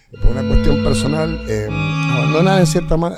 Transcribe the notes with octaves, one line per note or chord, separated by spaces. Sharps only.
G2 A3 B4 F6
A#1
D#3 C#4 D6 D#6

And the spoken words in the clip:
por una cuestión personal, eh, abandonar en cierta